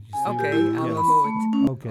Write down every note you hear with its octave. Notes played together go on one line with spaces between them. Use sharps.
G#5
G4
E4
C#6
B5
A3
C#4